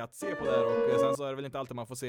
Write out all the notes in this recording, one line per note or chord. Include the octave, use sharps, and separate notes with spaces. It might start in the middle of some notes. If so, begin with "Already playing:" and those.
D4 D5
A#3
C#5
A#3
B4
A#3
C#4 C#5